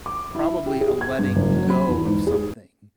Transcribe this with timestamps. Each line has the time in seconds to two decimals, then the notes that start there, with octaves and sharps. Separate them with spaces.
0.06 D6
0.35 E4
0.66 G4
0.81 G#4
1.01 G#6
1.19 G2
1.36 F#1
1.57 F#3
1.70 B5
1.89 E2
2.06 G#2
2.27 G#4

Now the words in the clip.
probably a letting go of something.